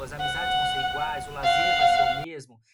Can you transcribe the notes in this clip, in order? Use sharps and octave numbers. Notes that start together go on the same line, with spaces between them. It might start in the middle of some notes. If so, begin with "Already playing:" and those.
F#5
F5 F#5